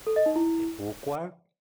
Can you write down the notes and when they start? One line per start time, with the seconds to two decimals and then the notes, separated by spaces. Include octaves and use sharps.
0.07 A4
0.16 D#5
0.26 D#4
0.36 E4